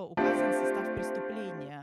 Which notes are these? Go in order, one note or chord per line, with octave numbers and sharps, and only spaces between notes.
A3 C4 D4 F4 G4 C5